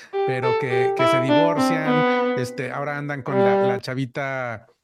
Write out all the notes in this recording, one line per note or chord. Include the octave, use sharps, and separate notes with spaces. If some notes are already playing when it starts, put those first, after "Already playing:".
G4
A4
G4
E4
D4
C4
B3
G3